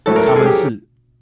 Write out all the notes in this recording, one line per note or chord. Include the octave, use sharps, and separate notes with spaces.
A2 F#3 A3 A4
A#4
A4
G#4
G4